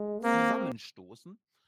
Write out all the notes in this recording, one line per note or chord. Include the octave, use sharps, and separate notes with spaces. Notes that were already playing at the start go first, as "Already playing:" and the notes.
Already playing: G#3
A#3 C4